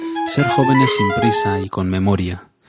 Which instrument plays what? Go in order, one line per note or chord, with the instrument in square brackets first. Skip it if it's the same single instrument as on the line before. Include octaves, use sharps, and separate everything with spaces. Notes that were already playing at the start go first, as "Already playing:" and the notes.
Already playing: [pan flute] E4
[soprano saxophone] G#5
E5
[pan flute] F4 [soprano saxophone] F5
[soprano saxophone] G#5
A5
B5
[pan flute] A4
[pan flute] G#4 [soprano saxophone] C6
[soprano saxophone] B5
F5
G#5
A5